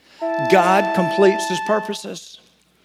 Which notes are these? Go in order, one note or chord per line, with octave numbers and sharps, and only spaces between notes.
E4 A5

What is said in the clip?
God completes His purposes.